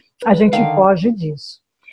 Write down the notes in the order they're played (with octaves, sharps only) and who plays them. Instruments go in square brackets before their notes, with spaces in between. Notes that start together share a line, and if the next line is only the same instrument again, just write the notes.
[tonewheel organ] B4
[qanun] D3 D#3 [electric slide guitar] F5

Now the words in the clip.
a gente foge disso.